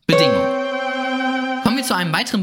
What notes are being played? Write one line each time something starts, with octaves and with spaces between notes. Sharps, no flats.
C4 B4 C#5 G5 C#7